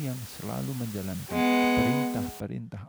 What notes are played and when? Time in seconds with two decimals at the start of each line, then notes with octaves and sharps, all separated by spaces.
1.31 G#3 B3 F#5